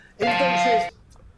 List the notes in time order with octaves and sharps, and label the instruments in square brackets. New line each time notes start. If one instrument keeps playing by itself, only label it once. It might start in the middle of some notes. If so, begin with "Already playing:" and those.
[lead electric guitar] F5 A5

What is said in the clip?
Entonces,